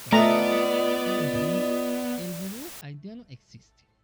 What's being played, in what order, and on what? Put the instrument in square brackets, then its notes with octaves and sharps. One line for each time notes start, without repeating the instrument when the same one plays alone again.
[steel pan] A3 A#5 [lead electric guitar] B3 [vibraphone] F4 D#5 D#6 [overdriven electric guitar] D5